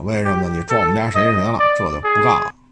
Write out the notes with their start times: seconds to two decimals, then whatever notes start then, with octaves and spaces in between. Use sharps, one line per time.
0.25 G4
0.70 A4
1.15 D#5
1.59 D5
2.04 G#4